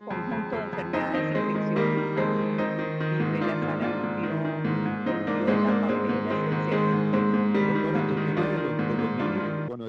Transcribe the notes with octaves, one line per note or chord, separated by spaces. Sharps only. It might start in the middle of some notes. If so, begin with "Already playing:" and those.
Already playing: G#3
F2
F2
F2
F2
F2 C4 D#4
D#3 C4 D#4
D#3 G#3 C4
D#3 G#3
D#3 G3 A#3
D#3
F2 G#3 C4
D#3
D#3 C4 D#4
D#3
D#3
G#2
D#3 D4 F4
G#2
G#2 D4 F4
G#2
D#3
D#3
G#2
G#2
G#2 C4 D#4
G#2 A#3 D4
G#2 G#3 C4
G#2 A#3 D4
G#2 G#3 C4
G#2
D#3 G#3 C4
G#2
D#3 G#3 C4
G#2
G#2 G#3 C4
G#2
D#3 G3
D#3
G#2
D#3
D#3 D4 F4
D#3
G#2
G#2
G2 D4 F4
D#3